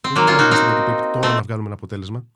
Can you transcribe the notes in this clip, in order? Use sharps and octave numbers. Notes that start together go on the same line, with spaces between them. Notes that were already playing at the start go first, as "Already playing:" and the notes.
C4
F#3 A#3
C#4 F4
D#4 F#4
C4 D#4
A3 C4